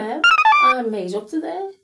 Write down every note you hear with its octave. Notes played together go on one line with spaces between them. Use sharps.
F6
E6
D#6
A5
D6